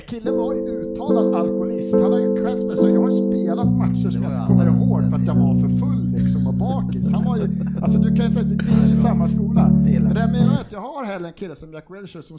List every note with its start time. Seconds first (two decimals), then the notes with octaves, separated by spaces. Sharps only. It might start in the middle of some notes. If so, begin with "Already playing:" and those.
0.24 G3 B3 E4 A4 C5
1.08 G3 B3 E4 A4 C5
1.93 G3 B3 E4 A4 C5
2.78 G3 B3 E4 A4 C5
3.63 C#2 B2 F#3 B3
4.48 C#2 B2 F#3 B3
5.32 C#2 B2 F#3 B3
6.16 C#2 B2 F#3 B3
7.02 D2 D3 F#3 A3
7.86 D2 D3 F#3 A3
8.71 D2 D3 F#3 A3
9.56 D2 D3 F#3 A3
10.40 C3 F3 A3